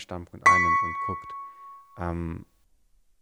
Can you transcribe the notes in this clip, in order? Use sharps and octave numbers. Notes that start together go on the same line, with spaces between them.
C#6 B6